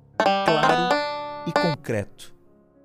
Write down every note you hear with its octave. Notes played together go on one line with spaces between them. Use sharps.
A3
G3
A3
C4
B3
D4
D4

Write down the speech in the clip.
claro e concreto